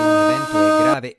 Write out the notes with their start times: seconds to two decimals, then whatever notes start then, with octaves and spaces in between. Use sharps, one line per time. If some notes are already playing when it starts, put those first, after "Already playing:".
Already playing: D#4
0.54 D#4